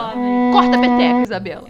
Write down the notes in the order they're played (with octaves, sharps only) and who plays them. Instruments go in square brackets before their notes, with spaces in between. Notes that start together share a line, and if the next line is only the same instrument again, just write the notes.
[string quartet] B3